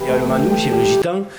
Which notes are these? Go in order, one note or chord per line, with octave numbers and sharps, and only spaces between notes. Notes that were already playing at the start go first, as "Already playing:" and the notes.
Already playing: E3 G4
A3
G4
G4
G4